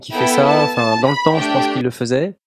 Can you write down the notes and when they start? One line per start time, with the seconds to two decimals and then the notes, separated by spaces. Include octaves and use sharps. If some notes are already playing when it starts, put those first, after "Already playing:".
0.13 B3 E4 A4 G5
0.44 A5
0.75 A5
1.06 B5
1.36 A3 D4 G4 G5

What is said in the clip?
qui fait ça. Enfin, dans le temps, je pense qu'il le faisait.